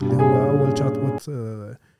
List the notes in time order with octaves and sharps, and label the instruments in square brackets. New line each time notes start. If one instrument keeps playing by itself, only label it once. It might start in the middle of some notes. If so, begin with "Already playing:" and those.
Already playing: [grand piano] G2 G3
A#2
G#4 G#5
C#4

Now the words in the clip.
اللي هو أول chatbot آه،